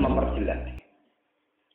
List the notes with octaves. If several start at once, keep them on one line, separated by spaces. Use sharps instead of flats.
B1